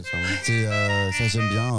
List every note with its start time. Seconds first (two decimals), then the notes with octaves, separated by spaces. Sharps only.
0.06 C5
0.44 G4
0.71 E5
0.89 A#5
1.12 D4
1.39 D#5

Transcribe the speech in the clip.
C'est ça, ouais. C'est euh, ça j'aime bien.